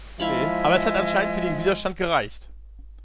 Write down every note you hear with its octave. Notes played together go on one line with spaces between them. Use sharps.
F3 G#3 E4 E5 F5 B5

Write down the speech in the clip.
Nee. Aber es hat anscheinend für den Widerstand gereicht.